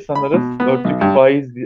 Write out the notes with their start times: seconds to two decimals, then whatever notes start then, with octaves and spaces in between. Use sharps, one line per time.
0.15 B5
0.34 B2
0.60 B3
0.84 B1
1.01 G2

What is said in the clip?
sanırız örtük faiz